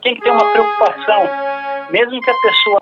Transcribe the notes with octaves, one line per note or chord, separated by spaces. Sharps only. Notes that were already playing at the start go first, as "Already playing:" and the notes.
G#4
C#4
C6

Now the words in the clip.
tem que ter uma preocupação, mesmo que a pessoa